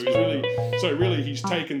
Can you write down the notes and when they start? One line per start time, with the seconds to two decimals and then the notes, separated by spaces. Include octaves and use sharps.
0.07 C5
0.15 A#2 C#5
0.44 B4
0.58 A#2
0.73 B4
1.01 A#2
1.44 G3